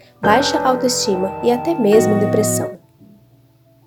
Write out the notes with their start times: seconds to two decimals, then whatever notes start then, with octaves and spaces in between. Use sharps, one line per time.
0.23 F1 C#4 D4 B4 G6
1.04 D#3 A5
1.92 A2 F3 B3 F#4 D#5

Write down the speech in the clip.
baixa autoestima e até mesmo depressão.